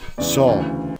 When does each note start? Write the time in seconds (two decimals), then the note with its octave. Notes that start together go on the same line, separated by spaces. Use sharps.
0.18 E2 C#3 E3 D5
0.47 D2 C#3 E3